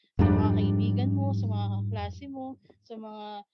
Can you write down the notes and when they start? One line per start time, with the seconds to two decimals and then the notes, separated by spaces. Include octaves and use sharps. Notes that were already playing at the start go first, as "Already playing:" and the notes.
0.19 F2 G#2 G3 D4